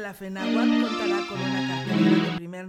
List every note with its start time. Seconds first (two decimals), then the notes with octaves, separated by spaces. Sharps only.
0.35 A#3 D4 D#5
0.81 F4 D6 E6
1.33 C3 G#5 A#5
1.82 E3 F#3 G#3 D#4 E4 F#4